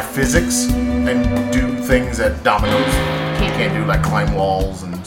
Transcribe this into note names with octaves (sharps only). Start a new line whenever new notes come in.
B3 D5
D#3 C#4 E4 C5